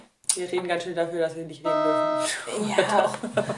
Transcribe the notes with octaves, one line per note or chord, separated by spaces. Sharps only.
D#4 E5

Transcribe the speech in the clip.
Wir reden ganz schön dafür, dass wir nicht reden dürfen. Ja,